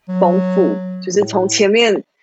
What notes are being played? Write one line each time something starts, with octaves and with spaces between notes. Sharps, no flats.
F#3
A2